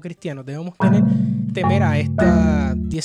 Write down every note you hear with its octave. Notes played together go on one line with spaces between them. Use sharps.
A#2 C#3 F#3 G3 A3
G2 C#3 A3
D#2 F#3 A3 F4 A#6